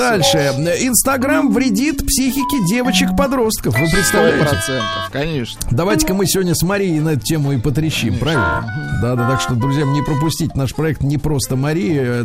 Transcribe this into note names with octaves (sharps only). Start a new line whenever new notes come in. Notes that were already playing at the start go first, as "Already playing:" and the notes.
C#5 G5 G#5
C#4
B5
F#3
E5 B6 D7
A2 C#4 D#6 G6 G#6
E4
C#6
D#4
D4 E4 F4 A#4
F#5
C4 F4
B4 B5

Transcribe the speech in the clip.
Дальше. Инстаграм вредит психике девочек-подростков. Вы представляете? процентов, конечно. Давайте-ка мы сегодня с Марией на эту тему и потрещим, правильно? Да, да, так что, друзьям, не пропустить наш проект не просто Мария.